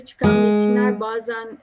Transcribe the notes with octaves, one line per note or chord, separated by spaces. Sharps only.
G#3